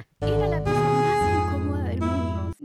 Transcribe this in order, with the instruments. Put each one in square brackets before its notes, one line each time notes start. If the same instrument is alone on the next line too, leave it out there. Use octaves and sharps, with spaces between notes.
[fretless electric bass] G#1 [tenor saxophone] D3
[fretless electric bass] D#2 B2 [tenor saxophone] G#4
[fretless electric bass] F2 G#2
[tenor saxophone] E4